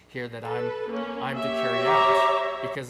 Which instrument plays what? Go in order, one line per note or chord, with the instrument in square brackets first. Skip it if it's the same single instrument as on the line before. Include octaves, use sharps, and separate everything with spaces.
[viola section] A4 B4
A#3 C#4
G4 C#5 E5
[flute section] A#5 D6